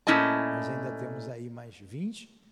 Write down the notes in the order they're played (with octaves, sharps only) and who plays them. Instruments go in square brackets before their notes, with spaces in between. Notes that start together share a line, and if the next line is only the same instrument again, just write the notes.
[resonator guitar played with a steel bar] A#2 A3 C#4 E4 D#5 A5